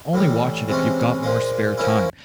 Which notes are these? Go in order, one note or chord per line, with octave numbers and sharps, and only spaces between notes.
A2 E3 G3
C3 E3 G#3 C#4
A#2 F3 G#3
F3 A#3 C#4 E4